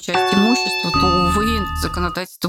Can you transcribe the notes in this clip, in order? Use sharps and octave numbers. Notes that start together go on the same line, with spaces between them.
F#4 C#5 A5
D1 D#2 C#4 D#6